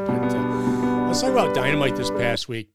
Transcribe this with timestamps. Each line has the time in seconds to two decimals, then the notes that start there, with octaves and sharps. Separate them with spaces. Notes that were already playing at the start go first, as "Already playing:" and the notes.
Already playing: G3
0.09 B2
0.23 B3
0.37 D4
0.53 G3
0.67 B2
0.83 B3
0.96 D4
1.12 D4
1.27 G3
1.41 B4
1.56 G3
1.70 D4
1.86 G3
2.00 B4
2.15 G3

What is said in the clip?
But uh, let's talk about Dynamite this past week.